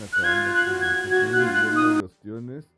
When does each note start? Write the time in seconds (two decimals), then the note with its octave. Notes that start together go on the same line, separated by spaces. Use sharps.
0.13 F#6
0.23 F4 G#6
0.54 F#6
0.68 F#4
0.81 G#6
1.10 F#4 G#6
1.33 F#6
1.39 F4
1.54 F#6
1.68 D#4
1.76 D#6